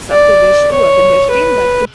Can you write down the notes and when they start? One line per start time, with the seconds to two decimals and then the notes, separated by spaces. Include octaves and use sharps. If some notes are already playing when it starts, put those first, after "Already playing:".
0.11 D5
0.72 C#5
1.31 B4